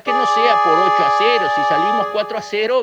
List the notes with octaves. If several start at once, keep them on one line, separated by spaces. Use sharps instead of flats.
G#4 D5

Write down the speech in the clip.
que no sea por 8 a 0, si salimos 4 a 0,